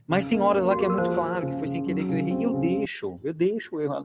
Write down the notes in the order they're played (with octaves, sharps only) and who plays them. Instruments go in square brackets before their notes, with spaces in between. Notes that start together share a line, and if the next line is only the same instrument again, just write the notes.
[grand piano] C#3
A#3
A#3
[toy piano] F#4
[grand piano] A#3 [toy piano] G#4
[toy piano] A#4
[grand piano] F3 [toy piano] C5
[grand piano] F3
C#3
C#3
F#3
C#3
C4
C#3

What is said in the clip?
Mas tem horas lá que é muito claro que foi sem querer que eu errei. E eu deixo, eu deixo o erro.